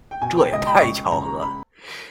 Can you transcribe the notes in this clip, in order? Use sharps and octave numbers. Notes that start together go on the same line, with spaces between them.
G5
B2 G#5
G5
C#2 D#5
G5
C#2 C#6
C#2 A#5
B5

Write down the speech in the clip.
这也太巧合了，